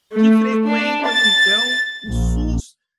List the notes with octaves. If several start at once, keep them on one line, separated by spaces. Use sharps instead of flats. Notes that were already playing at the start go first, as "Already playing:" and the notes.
A3
D4
A6
A#1